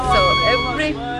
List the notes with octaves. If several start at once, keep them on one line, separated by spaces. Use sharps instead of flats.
C#6